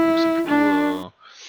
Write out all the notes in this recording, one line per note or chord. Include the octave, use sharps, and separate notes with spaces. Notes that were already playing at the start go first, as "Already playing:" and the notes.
Already playing: E4
D4